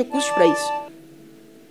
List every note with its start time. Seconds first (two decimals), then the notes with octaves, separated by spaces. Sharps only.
0.12 D5 A5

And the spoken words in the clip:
recursos para isso.